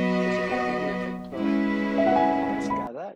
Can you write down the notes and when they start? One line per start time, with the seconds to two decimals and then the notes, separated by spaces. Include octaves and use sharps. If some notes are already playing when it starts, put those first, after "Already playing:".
Already playing: F#3 B3 F#4 B4 D#5 F#5
0.51 F#5
1.33 G#3 C#4 E4 B4
1.98 E5
2.06 F#5
2.16 G#5
2.42 G#5
2.70 B5